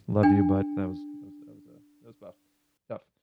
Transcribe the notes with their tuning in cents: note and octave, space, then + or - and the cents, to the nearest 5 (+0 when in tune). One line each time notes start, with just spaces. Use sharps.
D4 +0 G5 +35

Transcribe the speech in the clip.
Love you, but that was that was that was, uh, that was tough. Tough.